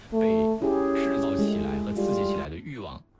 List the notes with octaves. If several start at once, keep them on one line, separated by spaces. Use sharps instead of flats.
A3
C#4 E4 G4 G#4
G#3 A3
G3 F4